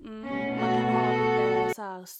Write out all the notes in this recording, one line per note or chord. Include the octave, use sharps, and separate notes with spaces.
B2 A3 C#4
F#4 A4
F#4 A4